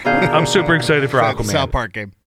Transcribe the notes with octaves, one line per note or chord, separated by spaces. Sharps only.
B2 D#3 D4 G#4 F5 G6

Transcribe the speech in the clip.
I'm super excited for Aquaman. South Park game.